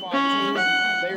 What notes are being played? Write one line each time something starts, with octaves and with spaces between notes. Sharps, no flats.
C#4
F#5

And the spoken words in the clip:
5 team. They